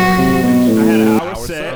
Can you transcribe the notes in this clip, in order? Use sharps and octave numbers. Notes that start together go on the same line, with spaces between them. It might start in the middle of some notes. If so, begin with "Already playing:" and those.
Already playing: F#3 F#4
C3
B2
A2